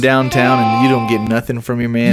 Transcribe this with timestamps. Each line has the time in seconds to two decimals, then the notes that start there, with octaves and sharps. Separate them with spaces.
0.21 D4
0.32 F4
0.44 C4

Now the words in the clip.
downtown and you don't get nothing from your man?